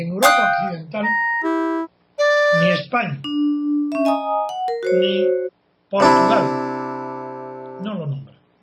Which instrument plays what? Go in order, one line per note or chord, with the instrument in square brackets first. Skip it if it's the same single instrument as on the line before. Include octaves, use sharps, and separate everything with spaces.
[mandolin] F5 G5 D#6 F#6
[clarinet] A#5
[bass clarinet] E4 [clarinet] G4
[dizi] D5
[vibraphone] D4
C#4 E5
D#5 G#5 A#5 D#6
F#5
A#4
F#4 C5 C#5
[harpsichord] C3 D4 E4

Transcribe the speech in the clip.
en Europa Occidental ni España ni Portugal no lo nombra